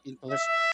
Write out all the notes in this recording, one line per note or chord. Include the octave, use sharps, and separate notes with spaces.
E5